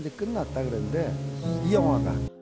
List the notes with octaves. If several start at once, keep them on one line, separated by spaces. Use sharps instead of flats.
D2 C#3
C#2 B2 E3
C#4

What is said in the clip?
이제 끝났다 그랬는데 이 영화가